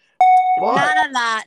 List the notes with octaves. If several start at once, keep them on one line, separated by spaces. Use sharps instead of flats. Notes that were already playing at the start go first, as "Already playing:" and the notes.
F#5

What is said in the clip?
But Not a lot.